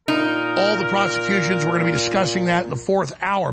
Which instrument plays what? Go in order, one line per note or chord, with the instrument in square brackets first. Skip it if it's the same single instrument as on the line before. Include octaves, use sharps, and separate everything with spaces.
[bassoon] A#2 [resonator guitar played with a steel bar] D#4 [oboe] A#4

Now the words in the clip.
All the prosecutions, we're going to be discussing that in the fourth hour.